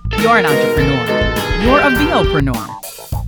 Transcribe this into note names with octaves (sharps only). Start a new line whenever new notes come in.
A4
E2 A#4
B2 G#3 B3 D#4 A#4
E2 A4
B2 G#3 B3 D#4 A4
G2 G#4
F#4
E3 G#3 G4
G2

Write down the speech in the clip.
You're an entrepreneur. You're a VOpreneur.